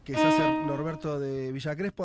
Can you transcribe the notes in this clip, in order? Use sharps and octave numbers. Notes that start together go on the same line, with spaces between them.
D#4